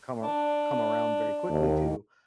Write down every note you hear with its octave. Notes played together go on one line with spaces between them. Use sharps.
D4
D#2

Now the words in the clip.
come come around very quickly to.